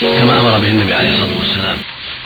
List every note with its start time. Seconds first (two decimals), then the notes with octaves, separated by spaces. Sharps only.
0.01 A#3 F#4 G#4 A#4 C#5
0.98 B2 F3 G3 A3